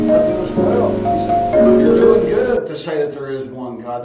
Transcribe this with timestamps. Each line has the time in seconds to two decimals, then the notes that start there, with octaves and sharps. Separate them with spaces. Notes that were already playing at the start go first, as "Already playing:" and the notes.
Already playing: A#2 G#3 D#4
0.08 D#5
0.56 G#2 F#3 C#4 F4
1.05 F5
1.29 F5
1.53 A#2 G#3 C#4 F4 D#5
1.66 F#4
1.86 A#4
1.90 G#4
2.01 A#4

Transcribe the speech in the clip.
Thou doest well. He said, You're doing good to say that there is one God.